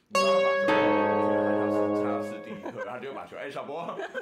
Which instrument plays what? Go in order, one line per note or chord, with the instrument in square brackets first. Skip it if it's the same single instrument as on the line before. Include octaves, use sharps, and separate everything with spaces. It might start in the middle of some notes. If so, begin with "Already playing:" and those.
[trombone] G3 [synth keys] C#5
[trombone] G#2 [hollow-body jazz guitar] D#4 A4